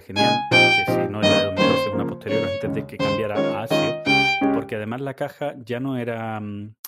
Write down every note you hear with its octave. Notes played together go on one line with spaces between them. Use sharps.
C#3 G#3 D#4 G#5
A#2 F3 C4 D#4 G4 G5
A#2 F3 C4 D#4 G4
G2 D#3 A#3 C#4 D#5
G2 D#3 A#3 C#4 C5
C#3 F3 A#3
C#3 F3 A#3 C#5
D#2 C#3 G#3
D#2 C#3 G#3 C5
D#3 G#3 C#4 F4 A#4 C#5
D#3 G#3 C#4 F4 A#4 D#5
C#2 C#3 G#3 C#4 G4 G5
C#2 C#3 G#3 C#4 G4